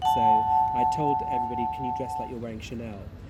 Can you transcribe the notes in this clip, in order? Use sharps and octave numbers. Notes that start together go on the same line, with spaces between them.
F#5 A5